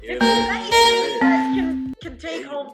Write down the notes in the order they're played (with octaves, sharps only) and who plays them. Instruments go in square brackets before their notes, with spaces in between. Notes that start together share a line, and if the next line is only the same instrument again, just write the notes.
[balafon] A#3 [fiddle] A#4
[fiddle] A#4
[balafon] C4